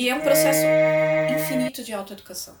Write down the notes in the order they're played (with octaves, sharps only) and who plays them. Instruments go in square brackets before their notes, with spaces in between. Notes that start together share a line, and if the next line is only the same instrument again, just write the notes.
[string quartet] D#3 D#4